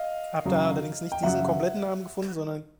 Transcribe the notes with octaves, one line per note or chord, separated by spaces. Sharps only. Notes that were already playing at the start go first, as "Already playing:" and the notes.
Already playing: D#5 F5
F#2 C#3 F#3
G5
F#2 C#3 F#3 E5 F#5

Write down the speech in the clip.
habe da allerdings nicht diesen kompletten Namen gefunden, sondern